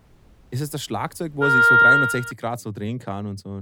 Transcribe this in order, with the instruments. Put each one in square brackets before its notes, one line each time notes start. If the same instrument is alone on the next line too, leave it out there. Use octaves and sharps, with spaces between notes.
[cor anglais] A#4